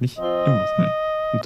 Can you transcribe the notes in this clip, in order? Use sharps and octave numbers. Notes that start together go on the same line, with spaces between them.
F3 C4 F4 D#5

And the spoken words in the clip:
nicht im Wasser. Hm. Und